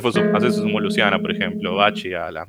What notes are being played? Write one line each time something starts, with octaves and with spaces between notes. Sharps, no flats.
F3 G#3 A3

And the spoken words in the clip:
fue, así se sumó Luciana, por ejemplo, Bachi a las